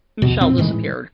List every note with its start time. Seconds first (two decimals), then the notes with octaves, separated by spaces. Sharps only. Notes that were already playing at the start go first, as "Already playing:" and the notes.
0.22 E2 B2
0.41 A#2 C4
0.58 A2 D#3 E3 G#3